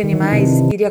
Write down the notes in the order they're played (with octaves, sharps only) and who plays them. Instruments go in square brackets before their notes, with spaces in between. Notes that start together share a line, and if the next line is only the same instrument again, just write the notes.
[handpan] D#3
E3
D4
C3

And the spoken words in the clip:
animais iria